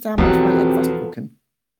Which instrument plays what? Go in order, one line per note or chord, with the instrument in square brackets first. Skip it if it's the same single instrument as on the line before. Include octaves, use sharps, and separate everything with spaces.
[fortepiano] E2 B2 F#3 [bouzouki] F3 B3 A4 [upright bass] C4 [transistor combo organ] G4